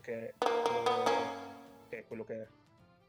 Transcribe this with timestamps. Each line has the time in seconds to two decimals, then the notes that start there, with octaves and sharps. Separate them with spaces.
0.42 B3
0.46 A#3
0.66 A#3
0.86 B3
1.06 A#3 C#4